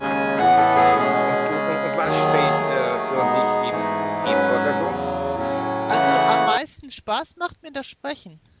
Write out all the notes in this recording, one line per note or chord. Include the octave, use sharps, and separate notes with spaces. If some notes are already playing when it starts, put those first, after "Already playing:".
Already playing: D#2 C#3 G#3 C#4 G#5
A2 E3 B3 F#5
A4
G#4
B2 G#3 C#4
C#3 G#3 C#4
D#2 D#3 F#3 G#4
D#2 D#3 F#3 A3
B2 G#3 B3 D#4
G#2 E3 A3 D#4
G#2 F#3 C#4 B4
E2 C#3 F#3
A2 F#3 C#4
C#3 E3 A3 F#5